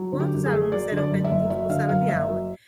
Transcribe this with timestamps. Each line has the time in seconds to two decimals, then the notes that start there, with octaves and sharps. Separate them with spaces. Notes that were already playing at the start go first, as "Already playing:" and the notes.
Already playing: F#3
0.13 D3
0.20 G4
0.33 F#2
0.46 G#4
0.52 F#1
0.72 F#3 D5
0.92 D3
0.97 D5
1.11 F#2
1.24 E5
1.31 F#1
1.50 F#3 E5
1.69 D3 F5
1.89 F#2 F5
2.09 F#1 E5
2.29 F#3